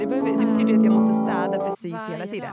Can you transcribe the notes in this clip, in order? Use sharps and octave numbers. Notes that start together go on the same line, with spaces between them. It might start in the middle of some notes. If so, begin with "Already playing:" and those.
Already playing: C#3 E4
E3 A3
A2
G3 C#4
D3
G3